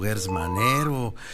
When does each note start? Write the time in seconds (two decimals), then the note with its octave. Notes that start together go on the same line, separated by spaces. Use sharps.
0.15 A#4
0.29 A5
0.40 B5
0.58 D6
0.72 D#6